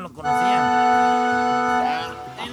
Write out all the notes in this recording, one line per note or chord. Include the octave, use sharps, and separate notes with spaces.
B3 A4 F#5 F#6